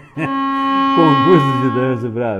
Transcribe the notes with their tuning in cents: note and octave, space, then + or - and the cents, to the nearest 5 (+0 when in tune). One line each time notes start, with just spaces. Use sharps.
C#4 -30